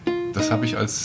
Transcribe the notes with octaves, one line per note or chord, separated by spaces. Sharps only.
F4
D#4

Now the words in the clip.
Das habe ich als.